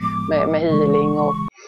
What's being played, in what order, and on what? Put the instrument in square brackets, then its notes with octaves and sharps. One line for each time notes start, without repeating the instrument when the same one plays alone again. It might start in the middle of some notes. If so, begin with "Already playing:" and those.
Already playing: [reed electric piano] A2 F3 G#3 B3 [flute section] D6
[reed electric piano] C#3 E3 G#3 [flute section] C#6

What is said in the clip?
med, med healing och,